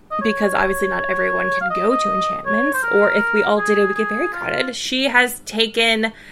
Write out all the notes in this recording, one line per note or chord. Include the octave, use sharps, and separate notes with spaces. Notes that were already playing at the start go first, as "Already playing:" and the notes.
D#5
C#5
F5
D#5
D#5
C#5
C5
A#4
G#4
G#4
F4